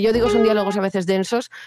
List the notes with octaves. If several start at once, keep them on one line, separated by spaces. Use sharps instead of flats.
A1
G#4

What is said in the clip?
yo digo son diálogos a veces densos,